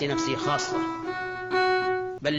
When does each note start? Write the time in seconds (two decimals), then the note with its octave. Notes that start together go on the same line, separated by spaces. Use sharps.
0.11 E4
0.42 F#4
0.73 E4
1.05 F#4
1.51 F#4